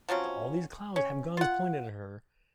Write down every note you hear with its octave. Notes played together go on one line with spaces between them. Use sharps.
F3 F#3 C4 C#4
C#4
F4 F#5